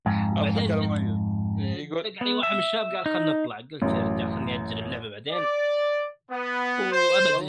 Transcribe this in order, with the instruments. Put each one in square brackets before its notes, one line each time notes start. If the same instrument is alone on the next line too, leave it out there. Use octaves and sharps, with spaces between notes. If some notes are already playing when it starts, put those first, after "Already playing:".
[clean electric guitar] F2 G#2
[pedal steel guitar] B3
E5
D#4
[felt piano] A1 F#2
[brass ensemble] D5
B3
C5